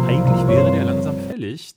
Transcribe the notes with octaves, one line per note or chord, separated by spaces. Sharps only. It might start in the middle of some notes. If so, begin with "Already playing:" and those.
Already playing: C3 F3 A#3 C5
C2
C3 F3 A#3
G2 C#5
C5